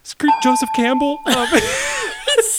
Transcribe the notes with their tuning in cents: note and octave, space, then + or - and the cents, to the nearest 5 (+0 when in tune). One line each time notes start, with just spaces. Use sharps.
A5 +0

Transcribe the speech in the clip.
Joseph Campbell." Um,